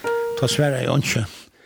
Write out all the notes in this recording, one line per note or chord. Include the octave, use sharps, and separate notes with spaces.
A#4